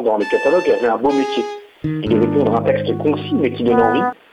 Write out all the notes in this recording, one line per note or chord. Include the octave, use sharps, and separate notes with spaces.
A5
G#4
D#3
G#2 D#3 D4
C5
F#4
B3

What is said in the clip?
dans les catalogues avaient un beau métier. Ils devaient pondre un texte concis mais qui donne envie,